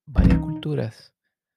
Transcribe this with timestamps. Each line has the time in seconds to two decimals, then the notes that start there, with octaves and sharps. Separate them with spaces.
0.18 A3
0.24 E3
0.30 D#4